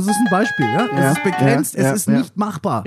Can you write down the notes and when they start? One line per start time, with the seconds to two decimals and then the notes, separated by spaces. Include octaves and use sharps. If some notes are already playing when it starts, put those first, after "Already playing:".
0.08 G#5
0.26 G#5
0.44 G#5
0.62 G#4
0.79 G#4
0.97 G#5
1.15 D4
1.32 F#4